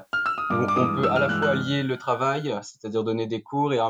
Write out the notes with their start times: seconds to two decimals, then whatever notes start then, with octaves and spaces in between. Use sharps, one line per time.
0.13 F6
0.26 E6
0.38 D#6
0.50 G2 D6
0.68 D6
0.76 E3 G#3 D#6
1.02 G2 E6
1.16 F6
1.29 E3 G#3 F#6
1.42 F#6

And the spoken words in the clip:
où on peut à la fois allier le travail, c'est-à-dire donner des cours et en